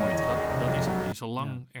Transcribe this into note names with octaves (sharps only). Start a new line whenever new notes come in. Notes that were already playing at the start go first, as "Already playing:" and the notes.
Already playing: E1 C#5 D#5
E2
E1
C3
F2
F#3